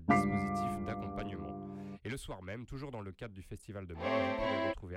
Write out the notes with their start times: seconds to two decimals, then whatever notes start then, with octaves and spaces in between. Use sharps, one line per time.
0.08 C#2 G2 F5 D6 B6 C7
3.99 A3 C4 G4 C#5
4.38 C4 E4 C#5